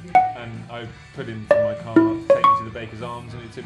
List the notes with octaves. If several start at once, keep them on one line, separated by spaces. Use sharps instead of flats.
F#5
D5
E4
C#5
C#6